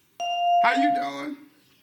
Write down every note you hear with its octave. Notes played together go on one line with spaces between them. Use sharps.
F5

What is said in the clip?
How you doing?